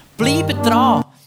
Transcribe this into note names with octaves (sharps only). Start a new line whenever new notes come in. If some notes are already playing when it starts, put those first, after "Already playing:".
G2 D#3
A#3 D4